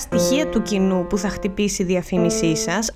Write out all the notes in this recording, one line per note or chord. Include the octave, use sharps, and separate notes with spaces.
F3
A3